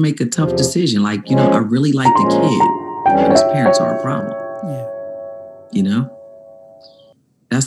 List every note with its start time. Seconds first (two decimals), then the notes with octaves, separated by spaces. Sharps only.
0.35 E2 C3 F3
1.25 F3 G#3 C#4
2.05 A#5
2.15 A#2 F3 G#3 C#4 C6
2.60 A#5
3.06 F2 E3 G3 C#4 G5
3.30 C#5
3.35 E5
3.66 C#5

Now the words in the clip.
make a tough decision like you know i really like the kid but his parents are a problem Yeah. you know that's